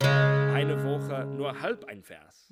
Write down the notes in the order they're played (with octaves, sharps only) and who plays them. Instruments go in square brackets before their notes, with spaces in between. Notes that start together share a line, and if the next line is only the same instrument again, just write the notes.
[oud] C#3 G#3